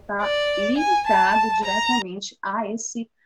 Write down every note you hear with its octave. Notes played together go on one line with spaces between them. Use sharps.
D5
G#5
A5
A#5